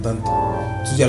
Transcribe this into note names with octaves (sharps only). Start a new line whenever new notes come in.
F2 C#3 G3 A#3 A5
G5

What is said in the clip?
tanto entonces ya